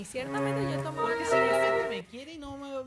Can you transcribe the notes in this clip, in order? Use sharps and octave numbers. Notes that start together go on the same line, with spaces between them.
C#3
A#4
C3 E5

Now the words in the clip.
Y ciertamente yo he tomado Porque la simplemente me quiere y no me...